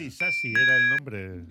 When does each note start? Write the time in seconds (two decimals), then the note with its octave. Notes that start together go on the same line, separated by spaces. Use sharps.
0.20 D7
0.55 G#6
0.69 G#6